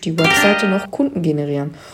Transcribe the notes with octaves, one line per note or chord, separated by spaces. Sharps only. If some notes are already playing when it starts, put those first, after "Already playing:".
F5
G4
A#4
D4
D#5